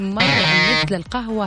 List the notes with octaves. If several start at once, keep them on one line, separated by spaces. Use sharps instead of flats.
F#3
C#3
G#2
F#3
D#3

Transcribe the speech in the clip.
مر مثل القهوة